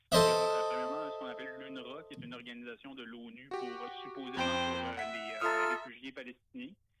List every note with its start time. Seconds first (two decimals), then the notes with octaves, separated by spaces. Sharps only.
0.12 A4 C5 D#5 E5
3.51 F#4 G4
4.37 F2 C5 G5 D7
4.97 E5 F#5 B6
5.41 F4 A4 A#5 D#6 F6